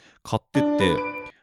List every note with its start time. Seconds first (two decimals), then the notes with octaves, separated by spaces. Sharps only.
0.55 D4
0.80 B4
0.98 D7